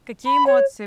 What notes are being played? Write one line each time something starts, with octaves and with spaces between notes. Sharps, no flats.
B5
C#5